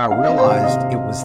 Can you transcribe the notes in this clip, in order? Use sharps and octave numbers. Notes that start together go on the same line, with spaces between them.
D#4 F5
D#5
C4
C5
C3 F5
C3 D#5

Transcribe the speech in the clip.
I realized, it was